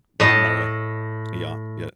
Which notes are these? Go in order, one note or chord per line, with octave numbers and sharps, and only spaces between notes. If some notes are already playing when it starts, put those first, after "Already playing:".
A2 D#5